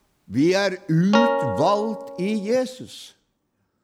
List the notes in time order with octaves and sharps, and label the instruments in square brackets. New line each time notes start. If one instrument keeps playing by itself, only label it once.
[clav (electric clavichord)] C#4 A#4